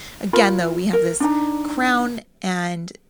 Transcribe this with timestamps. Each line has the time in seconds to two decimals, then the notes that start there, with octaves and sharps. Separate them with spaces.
0.33 F4 A#4 B5
0.93 A#4
1.20 D4 D#4 A#5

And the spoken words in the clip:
Again, though, we have this crown and